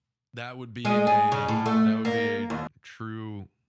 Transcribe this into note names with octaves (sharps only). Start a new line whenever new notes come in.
G#3
G#4
C#3
A2
A3
A#3
D#2